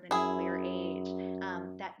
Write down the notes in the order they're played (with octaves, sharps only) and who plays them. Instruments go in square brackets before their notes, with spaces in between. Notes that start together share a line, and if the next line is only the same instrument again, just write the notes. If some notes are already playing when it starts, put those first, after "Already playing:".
[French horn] F#2 [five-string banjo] E4 G#4